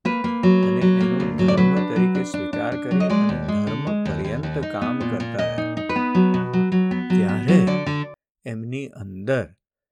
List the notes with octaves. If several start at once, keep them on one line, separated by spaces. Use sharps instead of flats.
A#3 B4
A#3
F#3
A#3
F#3
A#3
D2
F#3
D5
F#3 B4
D4
F#3
D4
D4
D4
D4
F#3
D#5
G#3 D5
D#2
G#3
D3
G#3
D#2
D#2
D#2
D#4
B3
A#2
A#2
A#2 D#5
D#4
D#4
B4
B3
F#3
B2
F#3
F#3
B3
F#3
B3
F#3
D3 D5
D3